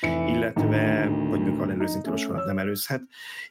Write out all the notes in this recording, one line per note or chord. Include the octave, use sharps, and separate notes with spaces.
F1 E3 E5 C#7
A1 D2 D#3 D#4
D#4
A3 C#4
C#5 E6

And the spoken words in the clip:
illetve, vagy mondjuk a lelőzni tilos vonat nem előzhet,